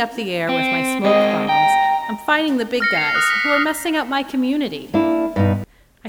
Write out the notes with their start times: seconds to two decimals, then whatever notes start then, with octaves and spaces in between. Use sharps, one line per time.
0.49 C4
1.04 G#3 C4 D#5
1.49 G5 A#5
2.80 F6 A#6 C#7
2.94 C7 C#7 F7
3.15 D#6 F#6
3.30 B6
4.94 A#3 D4 E4
5.36 G2 B2 D#4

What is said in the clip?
up the air with my smoke bombs, I'm fighting the big guys who are messing up my community. I